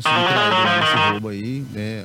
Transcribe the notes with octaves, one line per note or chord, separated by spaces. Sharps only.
D#3
F3
F#3
G#3
F#3
F3
D#3
D#3